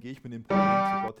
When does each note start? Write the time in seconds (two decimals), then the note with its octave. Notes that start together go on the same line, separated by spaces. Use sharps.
0.50 G3 G4